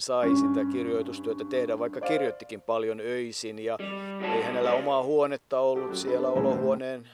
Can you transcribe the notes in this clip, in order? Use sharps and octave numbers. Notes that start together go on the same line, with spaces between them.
G2 C#4
C5 D5 F5
G3
G#2 G3 F#4 C#5 A5
G4 B4 C5 D5
F#4 G4 A4
F#2 F#3
B3 D4 A4 B4
A1 D2 G2 C#4 E4 E6
A2 C3 C5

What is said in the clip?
sai sitä kirjoitustyötä tehdä, vaikka kirjoittikin paljon öisin ja ei hänellä omaa huonetta ollut siellä olohuoneen